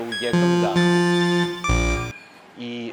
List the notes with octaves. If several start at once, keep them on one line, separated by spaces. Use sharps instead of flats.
G#6
F3
F3 A6
A#1 D6